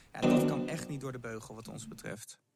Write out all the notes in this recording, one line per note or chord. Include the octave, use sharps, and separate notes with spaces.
D#3 F#3 B3 C4 D4